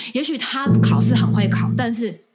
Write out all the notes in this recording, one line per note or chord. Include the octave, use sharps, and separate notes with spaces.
A#2 E3 F3 G3 A3